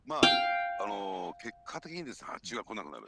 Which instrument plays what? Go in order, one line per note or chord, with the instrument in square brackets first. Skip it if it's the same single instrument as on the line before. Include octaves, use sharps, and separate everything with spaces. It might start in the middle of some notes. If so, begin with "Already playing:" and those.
[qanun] F5 G5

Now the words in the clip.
まああのー結果的にですね発注が来なくなる。